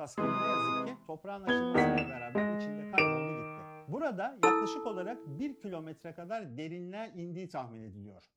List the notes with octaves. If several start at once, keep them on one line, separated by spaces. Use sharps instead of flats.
C3 E3 G#3 D#6
B3 G#6 G7
E2 D#3 A#3 F#5 B6
E7
G#3 A#6
D#3 D6 D7 E7
E4 A4 A5 E6